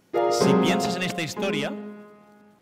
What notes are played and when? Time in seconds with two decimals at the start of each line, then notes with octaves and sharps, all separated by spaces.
0.13 F4 G#4 A#4 D5 F5
0.40 C3 F#3 G#3 G#4 A4 C5
0.69 F5
1.36 G#3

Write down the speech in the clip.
si piensas en esta historia,